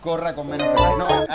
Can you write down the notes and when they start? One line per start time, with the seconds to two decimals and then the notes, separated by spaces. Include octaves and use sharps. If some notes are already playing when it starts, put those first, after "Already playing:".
0.47 F2
0.59 C4 D4 D#5
0.77 A#1 A5 B5
0.91 A4 C#5
1.09 D2 D#4 A4 G#6